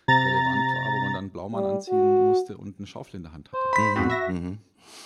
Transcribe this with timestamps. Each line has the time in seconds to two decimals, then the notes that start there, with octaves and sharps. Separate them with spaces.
0.08 C3 A#5 A6
1.53 G3
1.89 F#4
3.54 C5
3.73 B5 B6
3.96 F2 B3 C4 F#4
4.10 E5 A#6